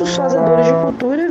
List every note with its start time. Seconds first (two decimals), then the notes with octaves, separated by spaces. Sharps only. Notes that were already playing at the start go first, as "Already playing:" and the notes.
Already playing: F3
0.34 E3